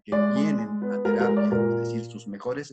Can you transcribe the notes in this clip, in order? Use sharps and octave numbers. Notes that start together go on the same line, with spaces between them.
G#3 D5
G#3
G#3
B3
G#3 A#4
A#4
G#3
D5
A#2 A#4